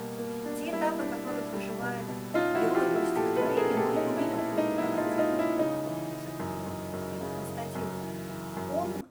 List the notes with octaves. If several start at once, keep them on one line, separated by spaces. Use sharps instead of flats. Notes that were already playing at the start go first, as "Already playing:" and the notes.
Already playing: B2 G3 A#3
A#3
D4
G3 E4
D4
D4
G3
B2
B2
C#4 D#4 F4
E4 F#4
F3
F4 G4
F3
E4 F#4
A#2 G4 A4
A4 B4
C#4
A4
G#4 A#4
A#2
G4 A4
C#4 D#4
E4
A#2
E4
G#3
D#4
A#2 E4
D#4 F4
G#3
E4
D#4 F4
C#4
E4
C#3 D#4
E3
E3
F#2
F#2
F#2
C#3
F#2
F#2
E3
E3
F#2
G3